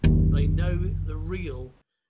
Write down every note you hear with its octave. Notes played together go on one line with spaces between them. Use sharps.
F#1 D#2